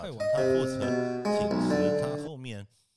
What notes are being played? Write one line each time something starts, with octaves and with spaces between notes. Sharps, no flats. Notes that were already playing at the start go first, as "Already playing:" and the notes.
D#5
C3
B2
G#3
B1
D3